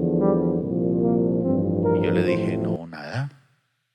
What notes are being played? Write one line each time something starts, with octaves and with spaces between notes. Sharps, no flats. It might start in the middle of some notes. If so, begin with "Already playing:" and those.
Already playing: E2 D3 F3
G3
C2 A#2 F3
A#3
A1 G2 F3 C4
A#4
A1 A2 F3 C5